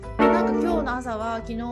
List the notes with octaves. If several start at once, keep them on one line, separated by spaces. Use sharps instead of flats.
A3 D4 F#4 A4 A#4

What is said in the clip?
でなんか今日の朝は昨日